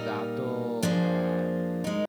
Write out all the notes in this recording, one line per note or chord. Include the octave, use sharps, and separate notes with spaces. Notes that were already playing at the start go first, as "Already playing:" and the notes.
Already playing: A#2 G3 A#3 D#4 A#4
F3 A#3 D4 G#4 C5
G#3 D#4 A#4